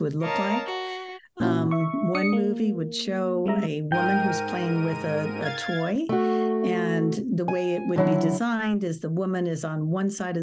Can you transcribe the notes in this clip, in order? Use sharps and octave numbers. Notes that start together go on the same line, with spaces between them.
A#4 C#5 D#5 F5 A5 A#5
F#4
A#2 C#4 E4 F#4
E5 C#6
D4 D#6 C#7
A#3
G3 G#3 E5 A#5
G#2 A#4 G5 D#7
F5 G#6 A6
A3 F#4
G#5
D3 F#3 E4